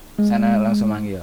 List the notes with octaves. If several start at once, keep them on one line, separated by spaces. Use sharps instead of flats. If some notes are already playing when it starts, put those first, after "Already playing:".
G#3